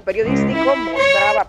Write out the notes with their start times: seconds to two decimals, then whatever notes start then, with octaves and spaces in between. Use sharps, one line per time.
0.24 C#2
0.54 E4
0.96 C#5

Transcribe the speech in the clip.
periodístico mostraba